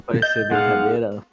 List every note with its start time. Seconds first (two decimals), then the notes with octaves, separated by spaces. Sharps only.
0.22 D#5 G6 A6
0.51 G#3 B3 D#4 G#4 F5 F#5